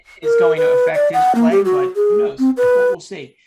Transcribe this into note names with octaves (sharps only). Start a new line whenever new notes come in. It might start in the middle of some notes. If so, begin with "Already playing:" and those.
A#4
B4
D5
F#5
A#3
G4
F#4
G#4
C4
B4